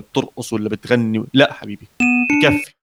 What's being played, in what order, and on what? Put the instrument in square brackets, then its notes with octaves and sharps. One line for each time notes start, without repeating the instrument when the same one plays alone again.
[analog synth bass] B3 [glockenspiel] D#7 E7
[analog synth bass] D4 [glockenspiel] C#7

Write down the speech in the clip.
بترقص ولا بتغني لا حبيبي. بكفي